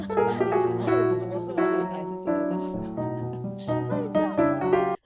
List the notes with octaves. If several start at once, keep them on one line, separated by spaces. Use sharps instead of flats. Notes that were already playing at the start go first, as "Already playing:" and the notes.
Already playing: G2
A4
A#2 G#4 A#4
F3 G4
F#4 G#4
A#2
A#2 E4 F#4
F3
F3
F#3 E4 F#4
F#3
F#3
F#3 D4 E4
F#3
A2
B2 D#4
B2
G3
B2 D#4
G3 D4
G3 D#4
C#3 D4 E4
F#3 F#4
F4 G4